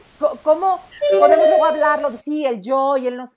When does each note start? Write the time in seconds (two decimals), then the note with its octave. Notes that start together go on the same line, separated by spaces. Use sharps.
1.02 D5
1.11 G4
1.20 F5
1.30 E5
1.39 D#5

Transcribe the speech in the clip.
¿cómo podemos luego hablarlo de sí, el yo y el no?